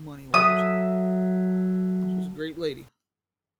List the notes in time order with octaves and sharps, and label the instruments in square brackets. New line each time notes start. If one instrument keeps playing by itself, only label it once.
[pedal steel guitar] F#3 A4 E5 [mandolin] D#6